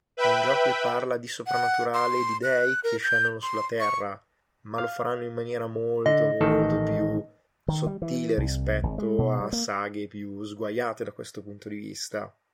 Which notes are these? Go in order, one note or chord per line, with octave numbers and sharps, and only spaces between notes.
B4 E5 G5 B5
F#5
C6
F#6
A#4
G6
C6
C#6
F5
D3 D#5
A1 D#3 A4
D#3
G3
E3
C2
G#1
G#3
B2
G3
A#3